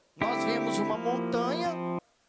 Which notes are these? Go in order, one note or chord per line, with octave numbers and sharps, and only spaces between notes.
D3 A3 C4 E4 G4
F3 A#3
F3 C4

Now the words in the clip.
Nós vemos uma montanha,